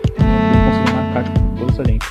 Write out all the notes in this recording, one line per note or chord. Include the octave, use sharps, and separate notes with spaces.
F#2 D3 F#3 G3 A3 B3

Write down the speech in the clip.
Ele conseguiu marcar, tipo, toda essa gente.